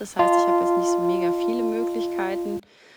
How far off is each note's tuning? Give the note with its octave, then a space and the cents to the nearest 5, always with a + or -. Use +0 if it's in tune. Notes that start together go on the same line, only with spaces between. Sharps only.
F4 -10 D#5 -30 A5 +0